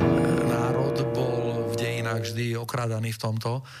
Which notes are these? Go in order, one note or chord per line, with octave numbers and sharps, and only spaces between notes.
A#1 E2 A#2 C#3